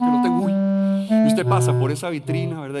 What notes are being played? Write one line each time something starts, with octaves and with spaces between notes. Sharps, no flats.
B3
G3
A3
B2
C3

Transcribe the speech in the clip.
que no tengo. Uy. Y usted pasa por esa vitrina, ¿verdad?